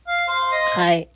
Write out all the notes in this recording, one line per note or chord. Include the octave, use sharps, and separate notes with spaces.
F5
C5
D#5